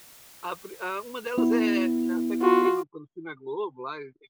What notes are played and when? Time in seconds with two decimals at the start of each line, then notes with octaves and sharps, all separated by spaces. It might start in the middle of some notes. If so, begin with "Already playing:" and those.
1.38 B3 E4
2.41 F4 F#4